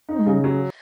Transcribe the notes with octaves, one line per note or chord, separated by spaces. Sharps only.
D#4
C#3
F#3